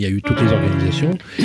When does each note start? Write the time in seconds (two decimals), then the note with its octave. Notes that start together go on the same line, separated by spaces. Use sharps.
0.24 D4
0.35 C#3 E3 C#4
0.67 C#3